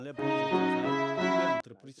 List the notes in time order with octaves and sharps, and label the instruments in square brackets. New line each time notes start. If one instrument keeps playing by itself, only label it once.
[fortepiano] C#3 [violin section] D#4 D#5
[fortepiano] F#3 C#4 F#4
[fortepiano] C#3 [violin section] E4 E5
[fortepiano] F#3 C#4 F#4 [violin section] E4 E5